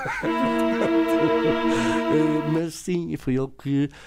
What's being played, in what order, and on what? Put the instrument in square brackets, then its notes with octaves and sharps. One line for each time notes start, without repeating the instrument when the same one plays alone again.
[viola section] A#3 E4 A#4